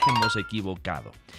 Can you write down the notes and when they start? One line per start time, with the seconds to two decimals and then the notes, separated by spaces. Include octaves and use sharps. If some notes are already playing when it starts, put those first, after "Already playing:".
0.02 B5
0.09 C#6
0.15 A#5
0.22 F6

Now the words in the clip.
hemos equivocado.